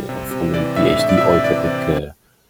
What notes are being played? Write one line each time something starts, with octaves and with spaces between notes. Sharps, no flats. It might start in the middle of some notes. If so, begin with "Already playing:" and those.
Already playing: G3
C3
C3
E3 D5
A2 E5
D4 E5
D5
E5
C3
E3 D5
C4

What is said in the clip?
Voor mijn PhD ooit heb ik uh,